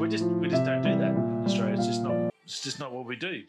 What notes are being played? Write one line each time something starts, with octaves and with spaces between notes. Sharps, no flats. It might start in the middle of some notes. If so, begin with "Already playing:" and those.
Already playing: A2
F3
C3 E5
E3 G3
A#2
G3
A#2 F5
F3 D5